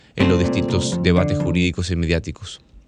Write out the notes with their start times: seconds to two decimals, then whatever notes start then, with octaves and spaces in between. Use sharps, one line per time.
0.20 C2 A3 C4
0.44 A#2
0.68 C2
0.92 F2
1.16 D3
1.40 F2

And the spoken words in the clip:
en los distintos debates jurídicos y mediáticos.